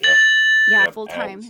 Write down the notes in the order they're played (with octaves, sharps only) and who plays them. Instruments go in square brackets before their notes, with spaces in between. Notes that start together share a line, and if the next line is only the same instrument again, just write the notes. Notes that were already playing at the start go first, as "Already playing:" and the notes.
[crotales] A6 F#7